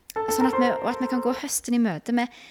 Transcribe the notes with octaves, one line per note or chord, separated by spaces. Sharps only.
A4 A5
A4 A5
A#4 A#5
C5 C6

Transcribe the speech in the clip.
sånn at vi, og at vi kan gå høsten i møte med,